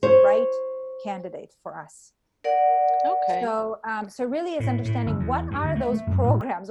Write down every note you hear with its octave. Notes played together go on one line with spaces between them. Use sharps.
C5 C#5
A#4 D5 F#5
A2
A2
F#1
E2
G2
D2
A3
A3
F#2
A2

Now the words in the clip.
the right candidate for us okay. So um, so really is understanding what are those programs